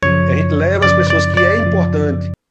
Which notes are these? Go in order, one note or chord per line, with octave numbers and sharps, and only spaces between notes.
F#2 C#3 F3 C#5
F#2 C#3 F3 D5
D5
D5
F#2 C#3 F3